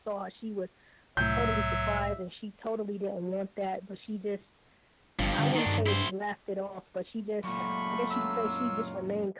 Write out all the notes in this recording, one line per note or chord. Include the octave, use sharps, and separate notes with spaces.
C2 A2 F#3 E5 G6
G1 G2 F3
D3
D#3 D4 D#4
G2
E4 C5
F#2 A#2 F#3 A3 F4 D5 B5 C#6
F4 A#4 C#5 E6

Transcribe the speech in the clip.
saw she was totally surprised and she totally didn't want that, but she just I wouldn't say laughed it off, but she just I guess you could say she just remained